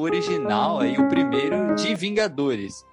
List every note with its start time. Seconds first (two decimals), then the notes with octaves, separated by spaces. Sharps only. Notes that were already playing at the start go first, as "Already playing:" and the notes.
0.09 G#4
0.27 G#4
0.45 G#3
0.62 G#3
0.81 C#4
0.98 C#4
1.16 C#4
1.33 G#4
1.52 G#3
1.69 D#4